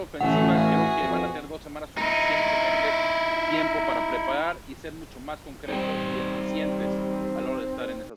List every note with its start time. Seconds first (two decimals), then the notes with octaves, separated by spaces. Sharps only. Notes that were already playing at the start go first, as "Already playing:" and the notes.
0.21 A1 D3 A3 C#4 F#5
0.55 F#4 G#4 B4 E5 F5
1.02 F2
1.97 D#4 E4
5.68 G3 C4 D#4 D5 G5